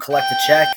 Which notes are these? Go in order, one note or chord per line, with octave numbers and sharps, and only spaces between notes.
G5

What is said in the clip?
collect a check,